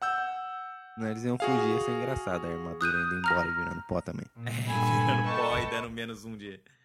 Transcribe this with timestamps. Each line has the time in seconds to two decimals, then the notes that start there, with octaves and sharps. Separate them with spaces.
0.02 F#5 E6 G6
1.40 F#4 G#4 F5
2.81 D#6 F#6 G6 D#7
3.24 A#5 F6 A#6
4.36 A#2
4.66 G2 A#2 A4 G#5 B5
5.24 A4 B4 D#5 G5 A5 C#6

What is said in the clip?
Não, eles iam fugir, ia ser engraçado a armadura ainda embora e virando pó também. É, virando pó e dando menos um de